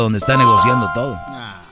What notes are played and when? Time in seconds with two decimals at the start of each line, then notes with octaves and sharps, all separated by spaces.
0.22 E5
0.34 C6
0.46 G5
0.58 F5
0.69 F5